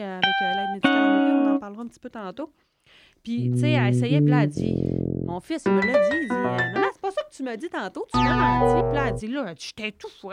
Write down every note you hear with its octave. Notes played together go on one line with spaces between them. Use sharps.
G5
C#4 D#4 F#5
B2
D3
F1
G3
B6
D5
A#6
B3
B2
A6
G4
G1 B2 B3 A5 D#6
E2 A#4 C#5 G5